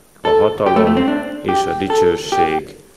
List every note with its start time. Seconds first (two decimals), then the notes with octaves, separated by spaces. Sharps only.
0.25 A4
0.66 G4
0.76 A3
0.87 A3
0.97 C4
1.08 D4
1.49 G4
1.90 A4
2.32 G4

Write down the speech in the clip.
a hatalom és a dicsőség